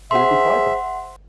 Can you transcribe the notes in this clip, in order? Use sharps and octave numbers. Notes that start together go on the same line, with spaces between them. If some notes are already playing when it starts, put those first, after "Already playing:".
G#4 C5 E5 F#5 C6